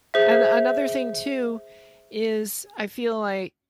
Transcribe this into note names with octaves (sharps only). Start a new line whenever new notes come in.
G#4 C5 E5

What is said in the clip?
And another thing too is i feel like